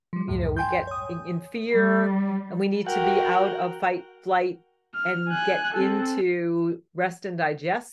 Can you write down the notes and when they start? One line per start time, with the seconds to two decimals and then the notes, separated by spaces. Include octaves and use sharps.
0.13 F3 G3
0.28 C#2 F#2 A2
0.57 G5 G#5 C6 G6
0.87 C#5 D#6
1.75 G3
2.87 F#4 A#4 F#5 G5
4.95 F6
5.29 G#5 F#6
5.75 C4 A4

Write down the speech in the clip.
you know, we get in, in fear, and we need to be out of fight, flight, and get into rest and digest.